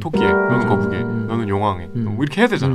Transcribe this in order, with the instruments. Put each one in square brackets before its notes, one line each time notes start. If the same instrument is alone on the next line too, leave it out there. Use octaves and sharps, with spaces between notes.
[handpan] G3 A3 F#4 A#4 B4